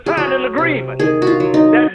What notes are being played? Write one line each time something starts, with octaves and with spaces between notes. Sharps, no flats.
G#4
F#3 F#4
C3
D#3 G#4
F#4
F4
F#3
D#4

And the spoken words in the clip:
sign an agreement that,